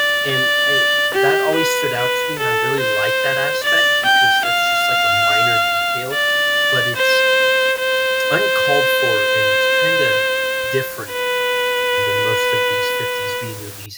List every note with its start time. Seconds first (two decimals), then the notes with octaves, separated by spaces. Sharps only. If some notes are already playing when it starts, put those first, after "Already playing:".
Already playing: D5
0.31 D5
1.14 G4
1.56 B4
1.98 B4
2.39 A4
2.80 C5
3.64 D5
4.05 G5
4.47 F5
6.13 D5
6.96 C5
7.79 C5
11.12 B4